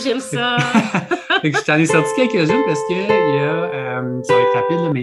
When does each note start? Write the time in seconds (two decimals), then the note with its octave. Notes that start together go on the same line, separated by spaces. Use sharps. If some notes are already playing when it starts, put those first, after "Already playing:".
Already playing: C5
1.89 A4 C5
2.49 A4 C5
3.09 A4 C5
4.29 G4 B4